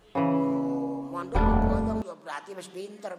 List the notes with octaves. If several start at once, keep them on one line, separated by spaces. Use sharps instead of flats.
C#3 E3
D#1 F2 G3 A3 D4